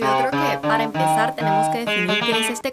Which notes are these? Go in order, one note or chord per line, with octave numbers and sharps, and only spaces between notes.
C3
C#3
D3
D#3
D#3
G#3
G#3
A#3
A3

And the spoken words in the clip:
yo creo que para empezar tenemos que definir qué es este